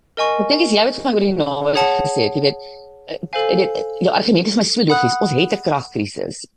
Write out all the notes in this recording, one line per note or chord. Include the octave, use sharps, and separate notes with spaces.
A#4 D#5 G#5 C#6
G#4 C#5 F#5 A5
A4 C5 F5 G#5
F#5 B5 D#6 F#6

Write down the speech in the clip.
ek dink as jy het my oor die nawe gesê jy weet eh, dit jou argument is my so logies. Ons het 'n kragkrisis.